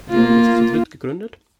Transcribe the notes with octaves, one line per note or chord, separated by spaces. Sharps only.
A#3 F4